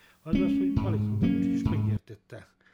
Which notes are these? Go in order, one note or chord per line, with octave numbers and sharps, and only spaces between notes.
G#3 C#4
G#2
F#3 A#3 C#4
G#2